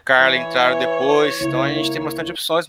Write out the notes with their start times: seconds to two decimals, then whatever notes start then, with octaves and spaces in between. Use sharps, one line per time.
0.19 E3 C#5
1.41 C#2 A#3 E4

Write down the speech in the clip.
Carla entraram depois, então a gente tem bastante opções